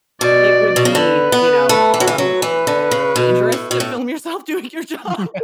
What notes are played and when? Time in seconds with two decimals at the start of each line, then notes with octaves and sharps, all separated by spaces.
0.21 B2 D5
0.76 B2
0.85 C#3
0.95 D3 B4
1.32 B3
1.69 A3
1.94 E3
2.00 F#3
2.07 E3
2.18 F#3
2.42 E3 B4
2.67 D3
2.91 C#3
3.16 B2
3.52 A2
3.71 B2
3.80 A2